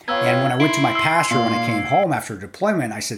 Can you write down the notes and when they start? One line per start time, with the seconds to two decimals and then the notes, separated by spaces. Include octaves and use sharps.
0.08 B3 F4 C#5 G5 A#5 C#6 E6 G#6
0.60 E4 C6 C7 D7
0.95 E6 C7
1.31 A#2 F5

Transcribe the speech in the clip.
and when I went to my pastor when I came home after deployment, I said,